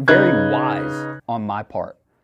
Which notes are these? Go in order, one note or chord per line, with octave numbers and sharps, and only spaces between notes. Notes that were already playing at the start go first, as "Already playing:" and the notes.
C#3 D#4 B4 F#6 G#6